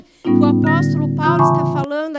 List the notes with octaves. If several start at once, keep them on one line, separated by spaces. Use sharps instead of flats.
A2 G3 B3 C#4 D#4 F4
D3 A#6
C#3 E3 F4 A#5 D#6 G6
E5 G#5 A5 B5 C#6 D6